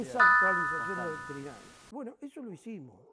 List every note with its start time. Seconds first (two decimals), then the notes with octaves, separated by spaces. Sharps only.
0.19 B5 D#6 E6 F#6 A6